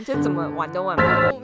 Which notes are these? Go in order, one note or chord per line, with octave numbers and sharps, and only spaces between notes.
D3
A1 C5 E6 F6 A6 B6